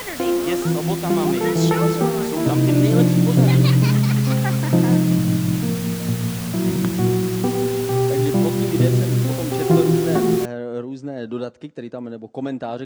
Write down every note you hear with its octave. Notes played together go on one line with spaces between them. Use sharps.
C4 F4
E3
G3 F4
A4
E3
A4
A#3 G4
E4
C3 D#4
D4
F3
C3
G#3
C4
F3 D#4
A2
A#3
A#2
F#3 E4
A#2 F#4
B3 G4
B2 G4
G3 F4
B2
C4
G4
F#4
E3 F4
A3 F#4